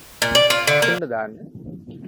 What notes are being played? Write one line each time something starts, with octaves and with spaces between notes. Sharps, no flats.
A#2
D5
F4
D3
A#3